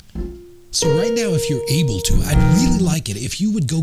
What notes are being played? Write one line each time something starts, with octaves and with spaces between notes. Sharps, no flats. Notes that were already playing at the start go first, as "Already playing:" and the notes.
F4
A#4
F2 C#3
F2 D#3 F3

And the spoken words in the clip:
So, right now, if you're able to, I'd really like it if you would go